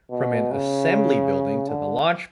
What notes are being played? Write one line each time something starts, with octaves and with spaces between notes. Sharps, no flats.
B2
C#3
D3